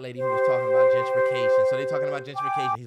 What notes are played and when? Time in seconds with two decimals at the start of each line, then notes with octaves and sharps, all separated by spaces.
0.17 G4 C5
2.34 G5 G#5 D6